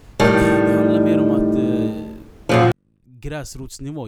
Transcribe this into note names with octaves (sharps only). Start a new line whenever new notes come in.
A2 D#3 G3
F#2 A#2 F3